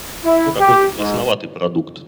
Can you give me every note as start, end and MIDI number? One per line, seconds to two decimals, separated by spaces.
0.24 0.47 64
0.59 0.84 67
0.98 1.18 44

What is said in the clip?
ну, какой-то грешноватый продукт.